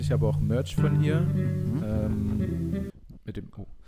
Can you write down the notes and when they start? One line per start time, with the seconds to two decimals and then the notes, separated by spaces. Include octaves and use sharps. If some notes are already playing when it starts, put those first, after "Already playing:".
Already playing: F#2 D3
0.78 G2 D3 G3
1.06 F#3
1.27 G3
1.35 F#3
1.92 E2 C3
2.40 F#3
2.49 E3
2.73 G3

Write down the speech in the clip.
Ich habe auch Merch von ihr. Mhm. Ähm, mit dem, oh,